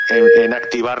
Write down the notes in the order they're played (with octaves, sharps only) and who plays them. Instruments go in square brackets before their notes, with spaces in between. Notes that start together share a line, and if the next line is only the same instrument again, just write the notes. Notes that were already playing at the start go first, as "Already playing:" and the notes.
Already playing: [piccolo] G#6
[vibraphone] A#4